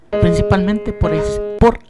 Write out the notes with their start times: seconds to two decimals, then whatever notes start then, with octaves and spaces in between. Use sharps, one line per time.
0.13 G#3
1.04 G#3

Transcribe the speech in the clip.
principalmente por, por